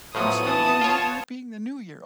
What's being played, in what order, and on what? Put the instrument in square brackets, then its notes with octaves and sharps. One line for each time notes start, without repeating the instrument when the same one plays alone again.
[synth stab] A2 F3 F#3 [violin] B3 D#6
[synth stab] E3 [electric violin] A5
[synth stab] F4 C#5